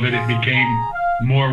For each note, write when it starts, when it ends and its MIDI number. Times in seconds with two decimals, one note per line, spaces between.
0.11 0.40 65
0.11 0.40 68
0.54 0.91 68
0.54 0.91 80
0.54 0.91 82
0.92 1.19 77